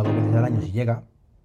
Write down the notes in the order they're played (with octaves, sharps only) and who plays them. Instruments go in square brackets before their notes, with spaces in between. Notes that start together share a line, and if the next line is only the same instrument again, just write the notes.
[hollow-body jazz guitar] A#2 D3 D#3 C4 D#4 F4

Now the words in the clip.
o dos veces al año si llega,